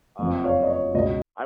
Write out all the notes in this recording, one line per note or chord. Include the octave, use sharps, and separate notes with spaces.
F#1 F2 F3
C#5 F5
D#5
C#5
C#2 B2 F#3 D#5